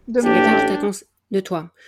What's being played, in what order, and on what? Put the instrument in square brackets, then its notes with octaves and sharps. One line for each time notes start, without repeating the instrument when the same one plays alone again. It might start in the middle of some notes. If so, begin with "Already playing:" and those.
[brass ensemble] A1 [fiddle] D4 [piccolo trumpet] G4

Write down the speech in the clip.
C'est quelqu'un qui t'a conseillé de toi.